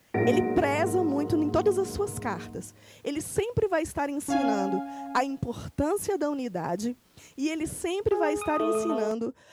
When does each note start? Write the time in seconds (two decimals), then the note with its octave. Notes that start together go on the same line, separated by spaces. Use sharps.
0.14 B1 G#2 A#3 F#4 A#6 D7
4.28 C#4 F5 G#5
8.11 G#4
8.41 D#6
8.60 A3
8.75 D#6
8.89 A3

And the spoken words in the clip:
Ele preza muito em todas as suas cartas. Ele sempre vai estar ensinando a importância da unidade e ele sempre vai estar ensinando